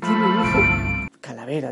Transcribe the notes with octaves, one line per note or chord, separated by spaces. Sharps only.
F3 A3 B5
G1 C2 D7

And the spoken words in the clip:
tiene un hijo calavera,